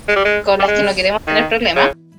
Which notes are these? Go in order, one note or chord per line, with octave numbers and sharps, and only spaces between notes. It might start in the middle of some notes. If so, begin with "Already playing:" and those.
G#3
G3
G#3
G3
G#3
D#3
C#3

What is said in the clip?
con las que no queremos tener problemas,